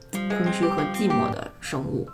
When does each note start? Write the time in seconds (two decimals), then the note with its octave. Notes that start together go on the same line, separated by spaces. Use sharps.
0.14 F3 G3
0.30 G#3
0.46 C4
0.62 G4
0.78 F3
0.94 C4
0.99 A#3
1.10 G4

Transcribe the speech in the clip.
空虚和寂寞的生物。